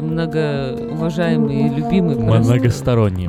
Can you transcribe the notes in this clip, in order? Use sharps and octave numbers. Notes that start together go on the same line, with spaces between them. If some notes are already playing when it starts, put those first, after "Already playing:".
Already playing: A#3
A3
A#3
A3
A3
A#3
A3
A3
A#3
A#3
A#3
A3
A#3
A3
A#3
C4